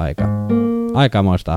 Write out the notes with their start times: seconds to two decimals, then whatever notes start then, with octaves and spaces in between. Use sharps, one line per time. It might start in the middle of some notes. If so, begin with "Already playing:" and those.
0.18 G#2
0.49 A#3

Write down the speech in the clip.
aika, aikamoista